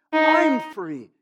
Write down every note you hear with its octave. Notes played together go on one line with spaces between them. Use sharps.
D#4